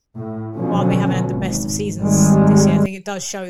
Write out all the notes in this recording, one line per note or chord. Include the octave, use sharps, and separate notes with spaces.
A2
B2 D3 F3 F#3 C#4
G#1
G#1 D#3 G3 G#3